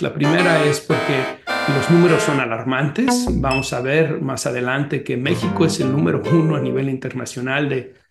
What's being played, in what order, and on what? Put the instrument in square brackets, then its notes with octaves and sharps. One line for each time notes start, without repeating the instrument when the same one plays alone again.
[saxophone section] D2 C3 D5
C#4 D#4 G4
F#3 C4 D#4 E4 A4
A2 B3 C4 D5 D#5 F5
F3 G#3 A3
[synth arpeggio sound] B3
B1
E7
[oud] F2 A#2
G2 A#3 F4
G#2 D5
G3 A4 C5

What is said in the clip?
La primera es porque los números son alarmantes. Vamos a ver más adelante que México es el número uno a nivel internacional de